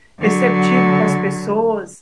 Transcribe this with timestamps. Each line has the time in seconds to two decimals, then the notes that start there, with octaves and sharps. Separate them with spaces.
0.20 D3 F#3